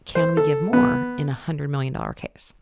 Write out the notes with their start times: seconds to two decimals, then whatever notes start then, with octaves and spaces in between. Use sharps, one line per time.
0.15 C5
0.37 A4
0.73 B3